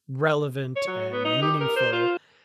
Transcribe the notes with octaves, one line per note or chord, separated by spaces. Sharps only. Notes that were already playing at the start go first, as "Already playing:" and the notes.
C#5
F#3
B3
D#4
G4
A#4
C5
F4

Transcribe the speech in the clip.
relevant and meaningful